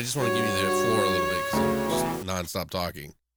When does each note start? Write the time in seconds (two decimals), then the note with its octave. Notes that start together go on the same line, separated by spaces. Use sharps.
0.20 G2 F#4 C#5
1.53 D2 C#3
1.88 B2 E3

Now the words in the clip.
just want to give you the floor a little bit because I'm just nonstop talking.